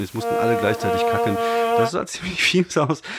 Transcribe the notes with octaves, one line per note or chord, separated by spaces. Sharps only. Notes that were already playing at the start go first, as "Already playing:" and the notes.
A#3
A#3
A#3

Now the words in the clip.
jetzt mussten alle gleichzeitig kacken. Das sah ziemlich fies aus